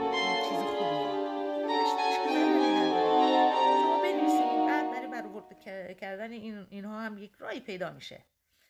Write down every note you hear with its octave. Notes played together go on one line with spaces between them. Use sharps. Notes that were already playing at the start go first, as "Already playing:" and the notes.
Already playing: A#3 C#4 F#4 A4
C6
D4 F4 G#4
B5
D4 G4
C#4 F#4 A4 A#5
G#5
C4 D#4 G4 G5
G#5
C4 D#4 F#4 A4
A#5
D4 G4 A#5
A#3 D#4 F#4